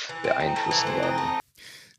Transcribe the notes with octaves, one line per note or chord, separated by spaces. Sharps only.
E3
C4
D#4
A3
E3
C4
D#4
A3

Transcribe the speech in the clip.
beeinflussen werden.